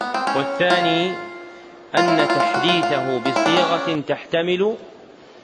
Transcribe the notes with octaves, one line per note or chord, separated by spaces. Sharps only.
B3
C4
C#4
F4
F4
E4
F4
F4
F4
F#4
F4
F4
F4
E4
D4
C#4